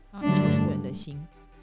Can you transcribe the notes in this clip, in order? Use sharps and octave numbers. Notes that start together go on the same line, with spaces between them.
G2 D3 F#3 A3 D4